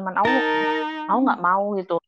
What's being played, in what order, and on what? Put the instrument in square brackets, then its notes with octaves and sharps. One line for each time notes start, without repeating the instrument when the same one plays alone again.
[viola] D#4 [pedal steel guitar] A#4 A5